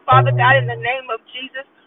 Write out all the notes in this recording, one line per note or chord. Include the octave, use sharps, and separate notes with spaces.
B2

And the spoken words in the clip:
Father God, in the name of Jesus,